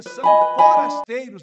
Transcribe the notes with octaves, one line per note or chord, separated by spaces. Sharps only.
B4
D#5 G#5 B5
B4
D#5 G#5 B5
D4